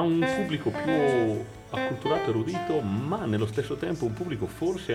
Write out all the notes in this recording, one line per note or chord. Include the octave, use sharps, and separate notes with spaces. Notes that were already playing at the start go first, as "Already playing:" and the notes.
C4
D4
C4
B3
C4
A4
G4
F4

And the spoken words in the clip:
un pubblico più acculturato, erudito, ma nello stesso tempo un pubblico forse